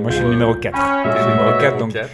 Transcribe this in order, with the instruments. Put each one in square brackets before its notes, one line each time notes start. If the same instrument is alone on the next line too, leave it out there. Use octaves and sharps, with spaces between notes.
[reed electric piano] C#2 F4 G6
[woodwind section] C#4 [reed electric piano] G5 B5
[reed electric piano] A#2 G#3 [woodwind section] F#3 F#4 E5
[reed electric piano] B4 D#5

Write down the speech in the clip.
Moi, je suis le numéro 4. Je suis le numéro 4, donc